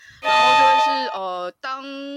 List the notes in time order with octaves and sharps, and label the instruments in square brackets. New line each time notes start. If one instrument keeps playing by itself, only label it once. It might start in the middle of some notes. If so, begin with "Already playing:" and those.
[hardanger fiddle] D#5 A5